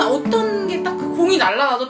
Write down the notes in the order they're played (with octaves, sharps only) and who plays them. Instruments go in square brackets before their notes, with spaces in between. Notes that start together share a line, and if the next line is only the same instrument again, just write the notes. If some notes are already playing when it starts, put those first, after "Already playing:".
Already playing: [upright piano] D3 A4
A3
F#3
D3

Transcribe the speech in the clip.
어떤 게딱 공이 날라가도